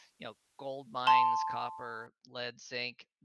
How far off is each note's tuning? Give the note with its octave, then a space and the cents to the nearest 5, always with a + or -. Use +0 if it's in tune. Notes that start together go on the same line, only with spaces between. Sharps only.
A5 +0 C6 +0